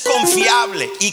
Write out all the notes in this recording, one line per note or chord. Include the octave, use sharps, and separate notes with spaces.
B4
G#5
F4
F#4
G4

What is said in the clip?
confiable y